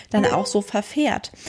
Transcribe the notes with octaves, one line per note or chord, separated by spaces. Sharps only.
C4
B4
C5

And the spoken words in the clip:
dann auch so verfährt.